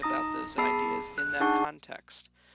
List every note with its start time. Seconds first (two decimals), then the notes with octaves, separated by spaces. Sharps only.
0.02 D#4 A#5 D#6 A#6
0.58 B3 G#4 A5 B5 E6 C7
1.18 F#6
1.40 D4 D#4 G#4 F#5 A5 C#6